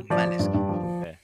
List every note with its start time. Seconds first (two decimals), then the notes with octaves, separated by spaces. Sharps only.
0.10 F3 D5
0.25 F3
0.39 G2
0.54 G2
0.69 F3
0.83 F3